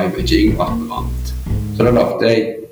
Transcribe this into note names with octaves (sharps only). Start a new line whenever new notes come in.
B1
A1 D3
A#3
B1
D2 G#2
D#3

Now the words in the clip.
i Beijing og at vi vant. Så da lagde jeg